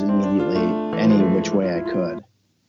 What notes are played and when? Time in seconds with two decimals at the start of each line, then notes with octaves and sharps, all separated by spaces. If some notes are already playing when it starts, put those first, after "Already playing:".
Already playing: D4 E4
0.09 C4
0.24 D4
0.39 F4
0.55 A3
0.93 E3
1.01 F3
1.10 G#3
1.19 A3
1.35 E4
1.63 F4
1.75 E4
1.86 F4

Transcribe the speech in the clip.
immediately any which way I could.